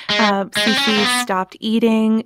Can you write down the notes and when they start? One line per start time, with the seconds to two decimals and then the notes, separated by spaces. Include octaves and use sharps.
0.10 G#3
0.57 G#3
0.67 C4
0.77 C#4
0.87 C4
0.97 A#3
1.04 B3